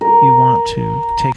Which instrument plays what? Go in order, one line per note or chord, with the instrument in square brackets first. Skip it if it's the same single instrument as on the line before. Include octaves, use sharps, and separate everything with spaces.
[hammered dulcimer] A#4